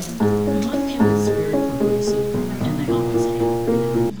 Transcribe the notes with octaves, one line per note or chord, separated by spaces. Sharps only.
G#2
C#4
C#4
G#2
G#3
C#4
G#3
G#3
B1
B1
A#2
A#2
A#2
A#3
A#2